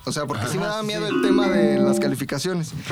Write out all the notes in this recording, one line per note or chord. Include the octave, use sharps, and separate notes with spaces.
C4 C#4 D#4 F4 F#4
G3 G#3 F4 D5